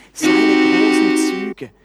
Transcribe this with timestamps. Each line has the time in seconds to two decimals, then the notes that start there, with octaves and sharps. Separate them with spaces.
0.21 C4 D#4 F#4 G4